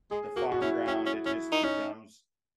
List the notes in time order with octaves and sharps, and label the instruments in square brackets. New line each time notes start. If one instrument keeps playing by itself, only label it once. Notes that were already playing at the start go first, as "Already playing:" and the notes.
[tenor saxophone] G#3 [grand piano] G#4
[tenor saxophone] A#3 [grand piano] F#4
[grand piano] F#4
[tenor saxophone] C#4 [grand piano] E4
[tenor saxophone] C#4 [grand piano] E4
[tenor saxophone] C#4
[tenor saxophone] C#4 [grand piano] E4
[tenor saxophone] D#4
[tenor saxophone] C#4 [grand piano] D#4